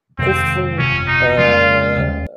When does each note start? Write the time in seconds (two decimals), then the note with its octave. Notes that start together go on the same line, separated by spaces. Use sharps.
0.18 F2 C3 D#3 G#3 C4
0.78 G1 F2 C3 F3 C#4
1.07 D#4
1.37 F2 C#3 G#3 F4
1.96 D#2 C#3 G#3